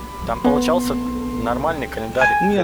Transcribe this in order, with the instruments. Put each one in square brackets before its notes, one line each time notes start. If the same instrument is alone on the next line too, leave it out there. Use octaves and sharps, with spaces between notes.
[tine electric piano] B3
G#5